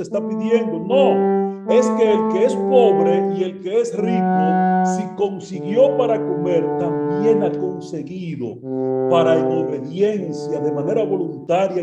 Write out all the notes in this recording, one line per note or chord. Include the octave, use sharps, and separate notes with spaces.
A3
G3
A3
A3
G3
F#3
D3
C3
D3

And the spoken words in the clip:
está pidiendo. No, es que el que es pobre y el que es rico, si consiguió para comer, también ha conseguido para en obediencia, de manera voluntaria